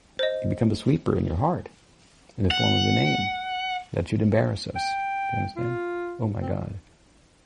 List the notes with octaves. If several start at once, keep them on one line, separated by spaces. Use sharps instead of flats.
C5 D#5
F#5
G5
F4
C4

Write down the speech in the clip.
You become a sweeper in your heart in the form of the name. That should embarrass us. Do you understand? Oh my God.